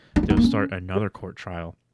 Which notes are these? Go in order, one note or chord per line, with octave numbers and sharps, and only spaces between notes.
D4
E4
D#4
A#3
C#4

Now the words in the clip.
they'll start another court trial